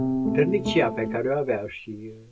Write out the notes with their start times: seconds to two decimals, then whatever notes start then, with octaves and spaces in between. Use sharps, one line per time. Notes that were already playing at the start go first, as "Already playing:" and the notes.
Already playing: C3
0.25 A3
0.65 A3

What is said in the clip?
dărnicia pe care o avea și uh,